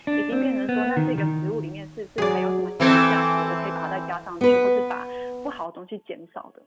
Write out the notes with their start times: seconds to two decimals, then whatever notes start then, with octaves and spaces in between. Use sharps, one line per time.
0.07 D4
0.32 C4
0.69 B3
0.97 D#3
1.18 D#3
2.18 F#3 G#4 D5
2.80 E3 C4 A4
4.41 B3 B4